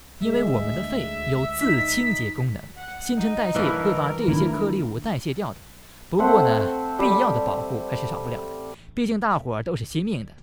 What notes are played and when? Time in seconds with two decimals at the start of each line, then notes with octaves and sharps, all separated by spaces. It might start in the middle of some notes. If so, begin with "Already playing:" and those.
0.22 D2 G#3 E5
1.61 D#4 B6
2.78 F#5
3.17 D#4 D#5
3.55 G2 E3 A#4
4.28 D#3 A3 D4 E4
6.19 A3 C4 C5 F#5
6.99 G3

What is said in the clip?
因为我们的肺有自清洁功能，新陈代谢会把这些颗粒物代谢掉的。不过呢，必要的保护还是少不了的，毕竟大伙儿都是惜命的。